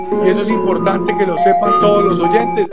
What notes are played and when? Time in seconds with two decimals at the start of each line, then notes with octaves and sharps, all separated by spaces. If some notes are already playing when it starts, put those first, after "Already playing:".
Already playing: F#3 G#5
0.12 G#3
0.21 C#5
0.30 A3
0.50 F#3 B5
0.64 F#3
0.78 F3 A4
0.93 F#3
1.08 G#5
1.37 F5
1.65 F#3 A4
1.80 F3
1.94 F#3 A4
2.09 F3
2.23 G#5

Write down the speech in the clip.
Y eso es importante que lo sepan todos los oyentes.